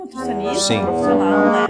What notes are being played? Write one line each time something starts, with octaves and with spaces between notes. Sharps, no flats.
E2 C4
G3 B3
E2 A#3
G2 B3
G#3
A#3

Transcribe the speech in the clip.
nutricionista, Sim. um profissional, né?